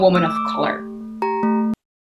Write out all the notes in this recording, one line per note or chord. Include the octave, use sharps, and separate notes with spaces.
A3 E6
D6
A3 D6
G4
A3
A3
G4 A#5
A3